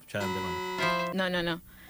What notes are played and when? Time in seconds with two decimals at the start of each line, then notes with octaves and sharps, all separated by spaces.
0.21 F#3 B5
0.78 F3 E4 F4 C5 E5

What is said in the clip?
ya de antemano. No, no, no.